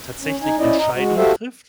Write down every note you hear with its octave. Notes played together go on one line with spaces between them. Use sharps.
C#4
D#4 G#5
C#4 E4 D5 D#5
D#5 A#5
G#3 F#4
F#4 G4 A4 C5 E5 F5